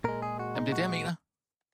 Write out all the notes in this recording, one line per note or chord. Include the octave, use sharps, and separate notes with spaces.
A#2 G#3 A#4
G#4
F#4
D#4
F#4